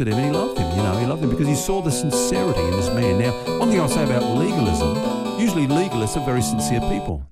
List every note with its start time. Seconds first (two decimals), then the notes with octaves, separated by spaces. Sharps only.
0.11 C3 F#4 A4
0.23 C5
0.33 C3 G4 B4
0.56 C3 F#4 A4
0.71 F#4
0.78 F#3 E4 G4
0.93 D4 F#4
1.01 C3
1.23 E2
1.45 F#3
1.67 F#3
1.91 B2
2.12 B2 G4 B4
2.35 F#3 G4 B4
2.48 C5
2.56 C2 B4 D5
2.65 C5
2.72 B4 D5
2.79 B2
2.87 C5 E5
3.02 B2 B4 D5
3.24 B2 B4 D5
3.46 E2 B4 D5
3.61 A4 C5
3.68 B2
3.76 A4 C5
3.90 A3 B4 D5
4.06 A4 C5
4.13 B2
4.21 F#4 A4
4.36 E2 E4
4.50 D4 F#4
4.59 A3
4.65 F#4 A4
4.80 A3 G4 B4
4.95 A4 C5
5.03 B2 D4
5.10 E4
5.25 G3 D4
5.47 G3 E4
5.70 D3 D4 F#4
5.91 G3 E4
6.14 D3
6.37 D2
6.58 D3
6.82 G3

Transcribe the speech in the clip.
at him and he loved him, you know, he loved him because he saw the sincerity in this man. Now, one thing I'll say about legalism, usually legalists are very sincere people.